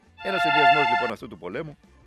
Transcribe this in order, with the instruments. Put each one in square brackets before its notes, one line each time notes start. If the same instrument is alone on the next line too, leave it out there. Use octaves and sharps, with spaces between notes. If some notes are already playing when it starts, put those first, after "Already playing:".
[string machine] F5 A5